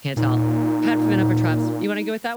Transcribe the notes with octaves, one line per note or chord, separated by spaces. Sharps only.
A#2 D#4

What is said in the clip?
can't tell. How to prevent upper traps. You want to go with that